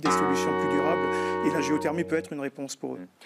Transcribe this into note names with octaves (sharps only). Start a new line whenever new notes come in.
F#2 D#4 F#4